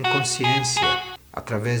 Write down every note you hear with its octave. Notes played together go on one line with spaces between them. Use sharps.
F#4
G#4
G#4
F#4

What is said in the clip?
inconsciência através